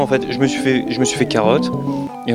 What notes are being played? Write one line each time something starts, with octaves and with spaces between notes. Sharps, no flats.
G#3
G4
B3
D4
C4
C4
E4
G#4
D3
D#4
F#3
B3
C#3
C#4